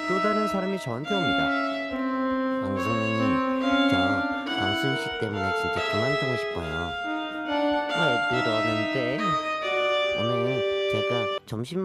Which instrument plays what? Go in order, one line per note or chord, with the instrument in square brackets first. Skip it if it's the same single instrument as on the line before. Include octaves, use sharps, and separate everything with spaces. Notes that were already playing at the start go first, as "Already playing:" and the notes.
Already playing: [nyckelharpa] D#4 [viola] E5
[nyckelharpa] C#4 [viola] F5
[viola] E5
[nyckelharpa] C4
[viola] C#5
[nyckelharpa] C4
[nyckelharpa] C#4 [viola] F5
[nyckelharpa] D4
[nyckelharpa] E4 [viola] F#5
[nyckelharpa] A#4
[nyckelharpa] A4 [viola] F5
[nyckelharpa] G#4 [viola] E5
[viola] F5
[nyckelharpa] D#4
[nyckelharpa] D4 [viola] F#5
[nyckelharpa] D4 [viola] F5
[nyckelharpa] D#4 [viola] E5
[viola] D#5
[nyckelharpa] F#4 [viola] D5
[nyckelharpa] G4
[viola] D5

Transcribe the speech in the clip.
또 다른 사람이 저한테 옵니다. 광숙누님, 저 광순 씨 때문에 진짜 그만두고 싶어요. 왜 그러는데? 오늘 제가 점심